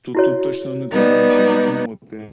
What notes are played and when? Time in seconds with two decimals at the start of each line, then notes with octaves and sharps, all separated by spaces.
0.15 E4 F#4 C#5
0.90 G3 B3 D#4